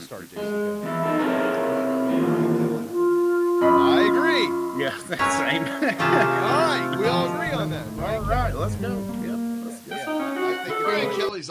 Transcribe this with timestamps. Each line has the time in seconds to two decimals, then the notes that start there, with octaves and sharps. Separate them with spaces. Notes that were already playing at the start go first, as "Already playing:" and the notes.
0.36 G#3
0.83 E2 E4
1.03 D#4 A4
1.20 C4 E4 G#4 A#4 B4 C#5
2.09 D#2 E3 A#3 F4
2.88 F4
3.61 F#2 D#5 B5
5.19 C#4 E4 A#4 B4 C#5
5.98 C3 A3 F4 G4 G#4 A5
6.46 A3 C4 F4
7.03 B2 F3
7.46 D#3
7.71 A2
7.98 D2
8.21 F#1
8.59 G#2
8.79 G3
9.09 A#3
9.91 G5
10.07 D#4
10.19 C#4
10.36 F#4
10.52 F#5
10.70 A4
10.86 G#3
11.00 B4
11.14 G4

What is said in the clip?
start, JC. Go ahead. I want to go with Brian Kelly. I agree. Yeah, same. all right, we all agree on that. Brian all right, Kelly, let's yeah. go. Yep. Okay. Let's, let's, yeah, I, I think Brian, Brian Kelly's